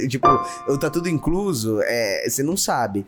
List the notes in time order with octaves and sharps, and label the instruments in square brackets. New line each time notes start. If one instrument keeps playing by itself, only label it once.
[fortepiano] F4 D6